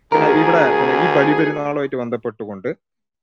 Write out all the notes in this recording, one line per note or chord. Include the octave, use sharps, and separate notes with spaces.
D2 G#4 A#4